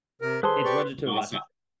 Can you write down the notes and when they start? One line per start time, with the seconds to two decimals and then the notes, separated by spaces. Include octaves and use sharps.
0.22 C3 A#4
0.43 D#3 G#4 A4 B4 C5 C6
0.64 G4 D5 C#6